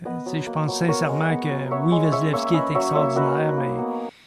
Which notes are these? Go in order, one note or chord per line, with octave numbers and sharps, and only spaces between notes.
B3 B4 D#5
F#3
A#3
F#3
B3 A#4 C#5
G#3
B3
F#3
B3 C#5 E5
G#3
C#4 C#5 E5
A#3 C#5 E5
C#4 B4 D#5
F#3 C#5 E5
A#3 C#5 E5
F#3 B4 D#5
D#4
A#3
B3